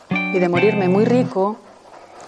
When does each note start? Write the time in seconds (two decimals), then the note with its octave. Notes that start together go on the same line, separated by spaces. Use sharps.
0.11 F#3 D4 G5
0.55 C3 F3 C5 F#5 G5 A5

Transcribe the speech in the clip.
y de morirme muy rico,